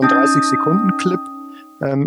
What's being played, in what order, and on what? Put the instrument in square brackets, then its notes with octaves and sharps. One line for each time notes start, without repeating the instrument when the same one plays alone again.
[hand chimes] C#4 D#4 D#6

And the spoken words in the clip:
einen 30-Sekunden-Clip, ähm,